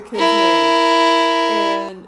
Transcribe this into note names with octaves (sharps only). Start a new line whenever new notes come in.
E4 A#4